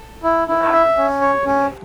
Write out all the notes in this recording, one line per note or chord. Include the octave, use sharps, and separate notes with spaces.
E4
E4
E5
C#4
C#5
C#4